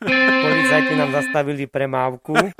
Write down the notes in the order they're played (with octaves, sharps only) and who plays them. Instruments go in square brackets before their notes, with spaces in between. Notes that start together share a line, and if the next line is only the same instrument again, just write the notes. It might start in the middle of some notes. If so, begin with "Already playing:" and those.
[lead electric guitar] C4 [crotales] A6 D7 D#7